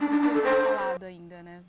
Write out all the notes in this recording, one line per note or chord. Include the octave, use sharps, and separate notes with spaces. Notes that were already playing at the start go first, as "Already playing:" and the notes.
D4
D4
D4
A4
C5